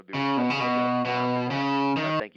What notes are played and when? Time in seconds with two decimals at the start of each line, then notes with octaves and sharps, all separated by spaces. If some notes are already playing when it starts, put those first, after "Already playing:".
0.14 C#3
0.37 B2
0.50 C#3
0.60 B2
1.05 B2
1.51 C#3
1.96 D#3